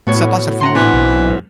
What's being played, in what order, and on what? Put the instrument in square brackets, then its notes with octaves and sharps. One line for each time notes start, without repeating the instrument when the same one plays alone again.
[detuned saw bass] A2 [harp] B3 F#4 C#5
[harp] F#5 A#5 C6
[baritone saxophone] E3 [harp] C4 D4
[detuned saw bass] B1